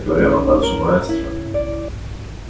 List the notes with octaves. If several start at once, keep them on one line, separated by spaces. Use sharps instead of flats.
A3 C#4
A#4
E4
D5